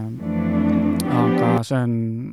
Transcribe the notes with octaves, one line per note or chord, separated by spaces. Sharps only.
F2 E3 A3 D4
F3 B3 D4 G4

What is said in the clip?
aga see on,